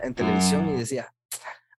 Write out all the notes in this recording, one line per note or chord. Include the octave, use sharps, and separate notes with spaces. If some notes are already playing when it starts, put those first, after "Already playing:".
F#2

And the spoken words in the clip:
en televisión y decía,